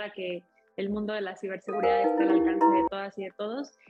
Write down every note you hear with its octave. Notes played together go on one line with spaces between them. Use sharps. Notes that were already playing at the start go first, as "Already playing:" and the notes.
A4 F5
A#4 C5 F5 G#5
D#4 B4
C#4 E4
E4 G4
E4 B4 E5 A#5 C6